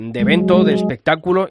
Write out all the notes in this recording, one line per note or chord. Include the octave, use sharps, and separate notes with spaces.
G#3
F#3
G#3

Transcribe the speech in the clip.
evento, de espectáculo,